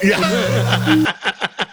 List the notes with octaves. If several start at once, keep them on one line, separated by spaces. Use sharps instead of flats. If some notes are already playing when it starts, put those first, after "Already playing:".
Already playing: C#5
F#3
A#2 C#5
F#3
D#4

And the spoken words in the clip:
yeah